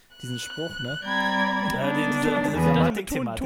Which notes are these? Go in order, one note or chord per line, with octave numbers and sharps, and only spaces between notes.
F#6
G3 C4 D5 A#5 B5 G#6
B3 D4 D#4
E2 E3 B3 G#4 B5